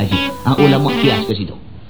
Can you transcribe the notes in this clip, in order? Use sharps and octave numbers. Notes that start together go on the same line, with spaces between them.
C#4 B4
G3 G4
B3
A#3
A3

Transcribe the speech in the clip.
haji. Ha, ulama kias ke situ.